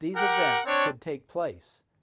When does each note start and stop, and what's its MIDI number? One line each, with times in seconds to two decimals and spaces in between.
0.16 0.60 67
0.16 0.60 70
0.16 0.60 78
0.65 0.87 60
0.65 0.87 62
0.65 0.87 73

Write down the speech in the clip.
these events could take place